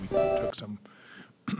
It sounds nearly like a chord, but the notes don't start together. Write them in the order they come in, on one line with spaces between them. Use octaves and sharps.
G4 D5 E5